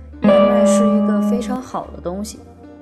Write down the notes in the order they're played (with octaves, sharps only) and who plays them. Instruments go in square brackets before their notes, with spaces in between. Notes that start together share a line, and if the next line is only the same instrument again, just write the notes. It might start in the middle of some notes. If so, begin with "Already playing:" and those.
[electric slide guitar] G#3 D5